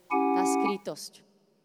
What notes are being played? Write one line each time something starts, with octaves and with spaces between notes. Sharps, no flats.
C#4 E4 G4 F#5 G#5